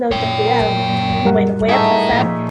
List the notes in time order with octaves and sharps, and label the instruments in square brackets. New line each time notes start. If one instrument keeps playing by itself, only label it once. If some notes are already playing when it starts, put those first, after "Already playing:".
[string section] F#2 A#2 [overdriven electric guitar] C#5 G5
[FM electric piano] A#4
G3 A#4 F#5
[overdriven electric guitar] A2 E5 [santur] A3 D#4 G#4
[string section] A#2 F3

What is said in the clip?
de autocuidado. Bueno, voy a pasar